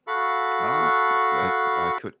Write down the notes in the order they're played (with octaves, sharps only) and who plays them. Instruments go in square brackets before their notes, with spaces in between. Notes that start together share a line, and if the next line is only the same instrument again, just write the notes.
[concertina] F#4 A4 F5 B5 C#6